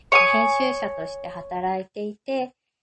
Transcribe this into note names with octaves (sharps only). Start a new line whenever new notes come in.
C#5 G#5 D#6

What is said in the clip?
編集者として働いていて、